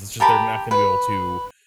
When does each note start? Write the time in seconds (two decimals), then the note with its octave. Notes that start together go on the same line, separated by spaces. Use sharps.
0.20 G4 A#4 A5 B5
0.71 B4